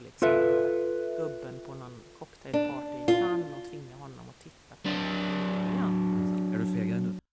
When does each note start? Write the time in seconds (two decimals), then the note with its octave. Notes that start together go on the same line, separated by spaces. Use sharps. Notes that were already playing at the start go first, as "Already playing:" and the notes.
0.22 F4 A4 B4 E5
2.53 D4
3.08 F4
4.86 F#3 D4